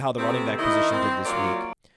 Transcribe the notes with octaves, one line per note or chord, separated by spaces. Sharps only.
C3 A3 B3 C4
D#3 E4 D#5
C4
F#3 A#3 F4 C#5 D5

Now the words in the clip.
how the running back position did this week.